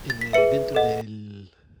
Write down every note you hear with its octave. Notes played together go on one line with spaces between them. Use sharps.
A6
B6
G#4 B4 E5 C#7
A4 D#5 F#5